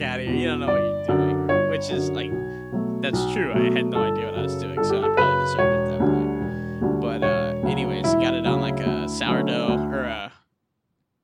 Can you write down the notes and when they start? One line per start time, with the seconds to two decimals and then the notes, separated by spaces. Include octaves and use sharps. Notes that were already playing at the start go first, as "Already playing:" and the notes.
Already playing: E1
0.27 E2 B2
0.67 G1 D5
1.08 F#2 D3
1.49 G1 C#5
1.91 F#2 D3
2.31 B1
2.72 B2 F#3 A3
3.13 B1
3.54 B2 F#3 A3
3.95 G1 A4
4.36 F#2 C#3
4.77 G1 A4
4.90 G4
5.02 A4
5.17 F#2 C#3 B4
5.59 E1 C#5
6.00 D2 D3 G3 D4
6.41 E1
6.81 D2 D3 G3 D4
7.22 E1 C#5
7.63 D2 C#3 F#3
8.04 E1 E4
8.45 D2 C#3 F#3
8.86 D2
9.26 D3 F#3 A3 C#4
9.68 D2